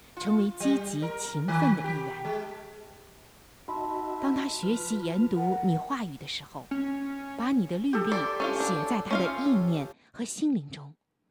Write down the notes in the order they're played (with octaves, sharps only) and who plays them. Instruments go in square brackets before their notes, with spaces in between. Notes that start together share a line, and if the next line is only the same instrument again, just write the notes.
[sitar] F4
G3
A#4
D#3
G4
G#3
[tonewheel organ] D#4 F#4 E5 [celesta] A5 B5 C6
[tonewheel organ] F3 B4 F6
[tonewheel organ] A#4 [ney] F#5
[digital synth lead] C#4
[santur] G4 A4
[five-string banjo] D5 [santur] C6
[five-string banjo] C#4 D4 F4
D4
C#4 F4 F5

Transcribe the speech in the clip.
成为积极勤奋的一员。当他学习研读你话语的时候，把你的律例写在他的意念和心灵中，